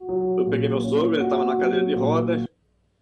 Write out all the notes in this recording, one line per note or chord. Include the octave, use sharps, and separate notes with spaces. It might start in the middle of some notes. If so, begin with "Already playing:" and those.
Already playing: F#4
F#3
A#2
C#4
F#4
F#3
A#2